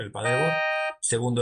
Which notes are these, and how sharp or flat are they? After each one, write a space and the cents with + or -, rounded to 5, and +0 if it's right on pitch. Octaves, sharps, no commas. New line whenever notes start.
D#5 +0 G5 +0 A#5 +0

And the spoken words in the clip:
el Paderborn. Segundo